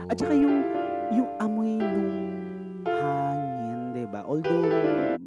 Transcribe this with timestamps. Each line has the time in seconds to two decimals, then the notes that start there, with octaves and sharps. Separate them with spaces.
0.21 F4 A4
0.41 F4
0.48 E4 G4
0.74 D4 F4
1.80 E4 G4
2.86 F4 A4
4.44 G4 B4
4.63 A4
4.71 E4 G4
4.84 D4 F4
4.97 C4 E4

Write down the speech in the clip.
At saka oo. yung yung amoy nung hangin, 'di ba? Although